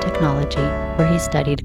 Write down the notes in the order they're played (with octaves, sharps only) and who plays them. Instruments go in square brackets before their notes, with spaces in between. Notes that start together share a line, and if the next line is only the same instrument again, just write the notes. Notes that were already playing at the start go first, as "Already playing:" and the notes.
Already playing: [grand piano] A2 G3 B3 B4 C#5 D5 E5
B4 D5
F#2 D3 A3 C#5 E5
C#5 E5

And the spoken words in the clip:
Technology, where he studied